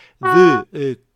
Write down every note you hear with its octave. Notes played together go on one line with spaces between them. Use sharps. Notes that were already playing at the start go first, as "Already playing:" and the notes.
F#4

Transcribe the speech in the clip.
de eh,